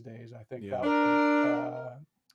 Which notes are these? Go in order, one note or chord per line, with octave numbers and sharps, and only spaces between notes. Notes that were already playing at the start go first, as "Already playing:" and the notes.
D4 A#4